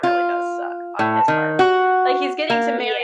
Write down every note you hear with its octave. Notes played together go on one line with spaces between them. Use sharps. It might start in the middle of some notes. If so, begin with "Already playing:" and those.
F4
A2
D#3
F#4
A#3